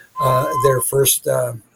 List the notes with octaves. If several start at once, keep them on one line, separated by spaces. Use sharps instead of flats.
C6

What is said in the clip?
uh, their first uh,